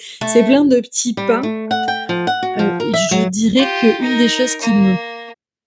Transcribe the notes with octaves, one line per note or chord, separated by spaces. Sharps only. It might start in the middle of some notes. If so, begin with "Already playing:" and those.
A3
G3
A3
F#5
G5
F3
F#5
F#4
F3
A#4
E5
F#3
F4 G4
D#4 A#4
A#3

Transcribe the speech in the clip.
C'est plein de petits pas. je dirais qu'une des choses qui me,